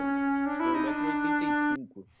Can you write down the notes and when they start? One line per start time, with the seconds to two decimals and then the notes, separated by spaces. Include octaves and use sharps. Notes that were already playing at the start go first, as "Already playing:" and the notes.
Already playing: C#4
0.46 D4
0.60 E4
0.74 D#4
0.88 D4